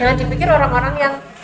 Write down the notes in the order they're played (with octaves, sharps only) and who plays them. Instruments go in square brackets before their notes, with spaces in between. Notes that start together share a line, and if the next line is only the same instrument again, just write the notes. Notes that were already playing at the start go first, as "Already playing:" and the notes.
[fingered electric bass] A1 D3